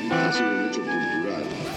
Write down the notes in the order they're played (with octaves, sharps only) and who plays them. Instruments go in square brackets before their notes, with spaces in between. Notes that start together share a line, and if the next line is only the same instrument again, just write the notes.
[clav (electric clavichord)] E3 C4 [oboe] F#5
[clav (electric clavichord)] B3
[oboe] G#5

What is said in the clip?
ha sido un hecho cultural.